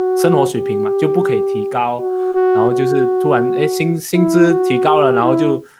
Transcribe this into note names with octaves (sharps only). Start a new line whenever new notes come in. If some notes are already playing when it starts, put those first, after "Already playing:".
Already playing: F#4
G4
F#4
F#4
F#4
E4
F#4
G4
E4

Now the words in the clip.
生活水平嘛，就不可以提高，然后就是突然哎薪薪资提高了，然后就